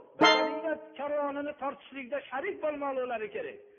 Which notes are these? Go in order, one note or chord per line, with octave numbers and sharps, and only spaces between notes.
D#4 A4 D#5 F5 C6